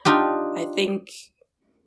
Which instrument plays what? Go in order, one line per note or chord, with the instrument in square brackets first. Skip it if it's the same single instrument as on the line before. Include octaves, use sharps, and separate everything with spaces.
[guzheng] D4 D#4 F4 G4